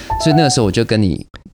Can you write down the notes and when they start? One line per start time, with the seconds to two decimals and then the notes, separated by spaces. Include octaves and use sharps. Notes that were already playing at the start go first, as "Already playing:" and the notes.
0.10 A5
0.20 E5
0.31 F#5